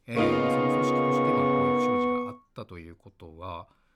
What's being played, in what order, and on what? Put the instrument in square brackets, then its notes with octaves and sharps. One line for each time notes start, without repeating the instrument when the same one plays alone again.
[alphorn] C#3 [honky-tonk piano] A#3 D#4 F4 [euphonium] B3 [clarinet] C#6